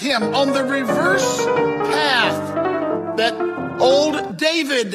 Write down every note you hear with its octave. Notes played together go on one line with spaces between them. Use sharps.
A#1 G#2 D#3 G#3 A#4
C#5
C5
C#5
F#1 E2 C#3 F3 G#3 D5
C#5
C5
B4
A#4
B4
F1 D#2 D3 A#4
G#4
A4
G1 G2 D3 G3 D#4
E4
F#4
E4
D#4
G#2 F3 A3 E4
E4
E4
F4
F#1 E2 C3
G4
G4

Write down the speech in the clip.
him on the reverse path that old David